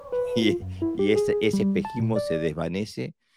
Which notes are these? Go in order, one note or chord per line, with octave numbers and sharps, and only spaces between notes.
B4
F4
F#2
E4
G4
G#4
G3
A5
A#2
D5